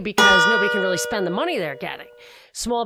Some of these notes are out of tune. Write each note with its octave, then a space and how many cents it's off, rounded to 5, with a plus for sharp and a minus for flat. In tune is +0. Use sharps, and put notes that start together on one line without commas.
B4 -40 D5 +25 A#5 +15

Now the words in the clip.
because nobody can really spend the money they're getting. Small